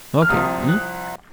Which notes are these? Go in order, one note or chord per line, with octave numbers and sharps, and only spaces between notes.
F6
C2 C3 F3 D#6
F#6